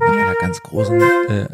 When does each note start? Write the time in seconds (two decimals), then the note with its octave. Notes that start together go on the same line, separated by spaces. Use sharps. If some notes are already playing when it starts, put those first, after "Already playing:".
Already playing: A#4
0.76 C5
0.87 F4
1.00 C5